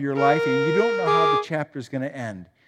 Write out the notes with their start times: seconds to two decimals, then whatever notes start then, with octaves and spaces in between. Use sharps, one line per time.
0.17 A#4
1.07 G#4 D6